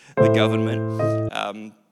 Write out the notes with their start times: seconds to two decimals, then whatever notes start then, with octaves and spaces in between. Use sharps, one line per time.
0.17 A2 A3 C5
0.99 A2 A3 D#5